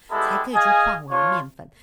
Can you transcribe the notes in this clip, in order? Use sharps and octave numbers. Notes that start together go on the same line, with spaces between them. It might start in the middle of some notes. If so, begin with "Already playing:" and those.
G3 G#3 B3 E4 G4 A4
G#4 D#5 F5 G#5
D4 F4 C#5